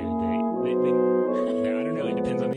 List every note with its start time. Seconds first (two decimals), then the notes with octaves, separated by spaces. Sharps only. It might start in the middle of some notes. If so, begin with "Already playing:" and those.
Already playing: A#3 C#4 E4 G#4
0.49 F#3 B3 D#4 G#4 C5
1.24 B3 E4 A4 C#5
1.97 A#2 F3 G#3 B3